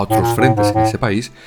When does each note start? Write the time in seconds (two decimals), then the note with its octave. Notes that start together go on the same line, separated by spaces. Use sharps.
0.11 A2
0.20 A#2
0.38 A2
0.56 G#2
0.74 A2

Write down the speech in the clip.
otros frentes en ese país